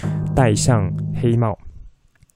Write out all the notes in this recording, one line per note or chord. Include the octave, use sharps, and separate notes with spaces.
D1 G#2 D#3 G3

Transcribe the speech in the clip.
戴上黑帽。